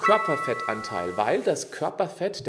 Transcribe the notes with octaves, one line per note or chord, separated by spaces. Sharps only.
C#6 E6 B6